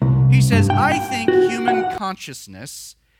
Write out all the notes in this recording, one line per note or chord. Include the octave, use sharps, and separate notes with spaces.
C2
G2
G5
G5
F#4
F#5